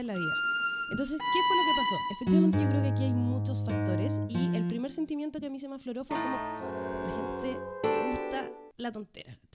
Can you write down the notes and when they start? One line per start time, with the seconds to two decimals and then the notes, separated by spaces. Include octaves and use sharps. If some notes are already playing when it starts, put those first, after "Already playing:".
0.17 F6
1.22 B5
2.27 F#3
2.53 G#2
3.69 G#2
4.34 F3
6.11 A2 A3 D#4 E4
6.61 F#2 G#4 B4 C5
7.84 B3 D4 F#4 G4 A4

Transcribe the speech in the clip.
en la vida. Entonces, ¿qué fue lo que pasó? Efectivamente, yo creo que aquí hay muchos factores y el primer sentimiento que a mí se me afloró fue como a la gente le gusta la tontera.